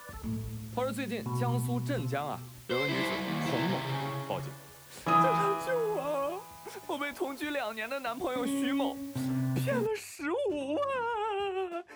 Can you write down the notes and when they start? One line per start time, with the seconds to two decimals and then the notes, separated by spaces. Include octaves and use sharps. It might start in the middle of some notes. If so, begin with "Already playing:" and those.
0.23 A2 A3
1.26 B2
2.71 C5
2.89 G3 E4
3.27 D#2
3.46 C3 E4
3.69 C3
3.87 C#3
5.06 E3 D#6
8.36 C#4
9.16 C3
9.72 A#3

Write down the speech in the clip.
话说最近，江苏镇江啊，有个女子洪某报警，警察救我！我被同居两年的男朋友徐某骗了十五万。